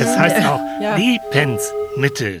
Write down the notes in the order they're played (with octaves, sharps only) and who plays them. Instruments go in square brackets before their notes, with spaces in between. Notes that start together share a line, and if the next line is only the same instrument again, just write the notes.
[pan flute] D4 [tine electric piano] E5 G5
[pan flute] G#4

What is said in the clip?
Es heißt auch ja. Liebens. Mittel.